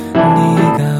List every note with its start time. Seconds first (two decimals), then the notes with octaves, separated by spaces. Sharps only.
0.15 C3 E3 A3 D4 E4
0.57 A2 G3 C4 A4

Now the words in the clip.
네가